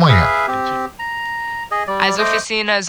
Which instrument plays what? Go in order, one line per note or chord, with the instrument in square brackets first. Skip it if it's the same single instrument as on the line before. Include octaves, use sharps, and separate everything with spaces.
[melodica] G#4 B4 E5 F5
C4 G4
A#5
G#4 D#5
G3 D5
A3 C5 D#5 D6